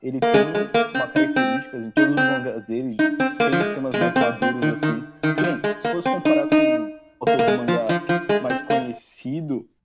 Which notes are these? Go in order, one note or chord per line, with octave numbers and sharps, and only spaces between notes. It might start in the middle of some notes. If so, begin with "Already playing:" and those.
A#3
G#3
G#3
A#3
C4
D#4
C4
D#4
C4
D#4
C4
A#3
F3
G#3
G#3
F3
C4
A#3
C4
D#3
D#3
D#3
D#3
F3
G#3
A#3
C4
D#4
D#4
A#3
A#3
G#3
F3
F3
F3
G#3
C4
A#3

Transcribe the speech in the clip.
ele tem uma característica, em todos os mangás dele, tem uns temas mais maduros, assim, que nem, se fosse comparar com um autor de mangá mais conhecido,